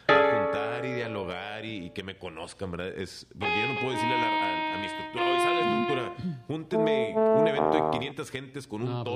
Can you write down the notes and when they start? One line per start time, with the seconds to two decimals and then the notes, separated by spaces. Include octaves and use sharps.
0.09 C#4 G#4 A4 D5
3.42 G#4
3.93 D#4
5.17 F4
6.73 A3
7.15 A3
7.56 D#2